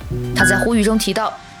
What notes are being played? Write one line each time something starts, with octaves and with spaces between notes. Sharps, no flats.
B2
B3
F#6 G#6